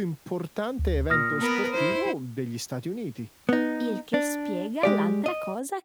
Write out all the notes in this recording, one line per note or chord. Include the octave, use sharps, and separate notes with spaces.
D2
A#2 D#6 F6 A#6
B3 A#4 B4
E4 C5
B3 D#4
D4
G#3 G4 D5
D#5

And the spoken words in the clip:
importante evento sportivo degli Stati Uniti. Il che spiega l'altra cosa